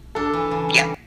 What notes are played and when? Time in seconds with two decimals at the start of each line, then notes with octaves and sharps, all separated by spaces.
0.15 D4 A4
0.33 E3
0.51 C#3
0.69 G3